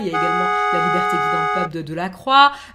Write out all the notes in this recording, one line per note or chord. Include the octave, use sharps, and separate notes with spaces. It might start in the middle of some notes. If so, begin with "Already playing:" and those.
G#4 F#5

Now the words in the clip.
Il y a également la liberté guidant le peuple de Delacroix,